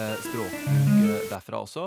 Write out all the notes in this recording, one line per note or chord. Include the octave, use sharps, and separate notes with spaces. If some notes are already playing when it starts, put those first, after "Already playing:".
A#4
E4
D4
C#3
G#3
A4